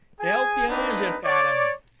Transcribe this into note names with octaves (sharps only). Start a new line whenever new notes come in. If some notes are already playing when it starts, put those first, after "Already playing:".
G#4 G#5
A#3 C4 D4 D#4 B4
C#5 D5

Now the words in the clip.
É o Piangers, cara.